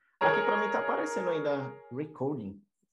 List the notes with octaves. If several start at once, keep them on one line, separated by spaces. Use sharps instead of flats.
G#4 A#4 C#5 A#5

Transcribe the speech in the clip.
Aqui para mim está aparecendo ainda recording.